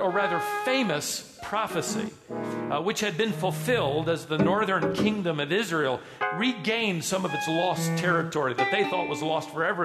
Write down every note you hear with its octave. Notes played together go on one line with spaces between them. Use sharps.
G#4
F5
D#4
F2 F#4 D#5 G5 D#6 G6
G#2 E3 G3 A3 G#4
A#2 D#3 E3 G#3
D#3
B1
D3 E3 G3 A3 D4 D#4
A#1 D#2 C#4 B4
G#2 B2 D3
G#4 C5 F#5
G#5
E3
G4
D4